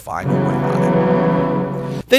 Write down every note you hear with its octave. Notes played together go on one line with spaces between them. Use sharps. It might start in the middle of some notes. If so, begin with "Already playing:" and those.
C#3 E3 F#3 G3 B3